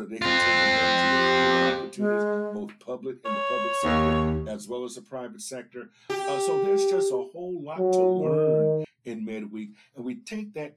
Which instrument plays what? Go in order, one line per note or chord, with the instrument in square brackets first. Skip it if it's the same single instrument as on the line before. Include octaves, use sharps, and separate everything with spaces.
[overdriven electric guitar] C4 F4
[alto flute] G4
G#3
[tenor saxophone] C#5
[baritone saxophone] D#2
[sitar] G4
[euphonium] F#3
D#3